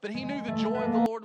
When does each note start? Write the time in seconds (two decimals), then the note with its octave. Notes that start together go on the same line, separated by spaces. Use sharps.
0.14 G#3
0.48 A3
0.74 B3
0.82 A#3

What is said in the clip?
But he knew the joy of the Lord